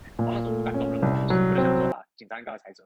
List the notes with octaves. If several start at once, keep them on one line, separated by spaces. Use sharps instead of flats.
A#2
A3
C#4
C2
F#3
C4